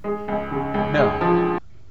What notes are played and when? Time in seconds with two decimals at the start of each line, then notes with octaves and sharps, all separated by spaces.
0.04 G#3
0.28 C#2
0.51 C#3
0.74 C#2
0.97 G#3
1.21 F3